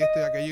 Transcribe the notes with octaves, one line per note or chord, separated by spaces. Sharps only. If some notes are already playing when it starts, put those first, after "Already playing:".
Already playing: D#5